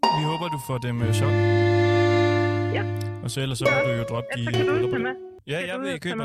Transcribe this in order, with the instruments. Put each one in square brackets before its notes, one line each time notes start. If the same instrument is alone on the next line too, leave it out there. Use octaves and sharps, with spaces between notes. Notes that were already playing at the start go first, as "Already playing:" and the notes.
[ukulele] A#5
[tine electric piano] G#2 [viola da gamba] D4 F4
[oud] C#5
F#4